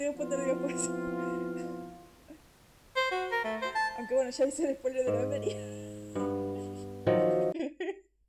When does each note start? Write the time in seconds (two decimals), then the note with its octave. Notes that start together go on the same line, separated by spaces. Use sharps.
0.15 F3 B3 C4 E4 F4
2.97 C5
3.11 F#4
3.32 A#4
3.44 A3
3.62 C5
3.75 A5
5.07 G#2
6.15 G2 B3
7.07 D#3 F3 F#3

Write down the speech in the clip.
digo después, te lo digo después. Aunque bueno, ya hice el spoiler de la Mary.